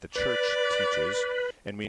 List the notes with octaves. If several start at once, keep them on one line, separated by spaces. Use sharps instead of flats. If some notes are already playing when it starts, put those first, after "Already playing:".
B4 D5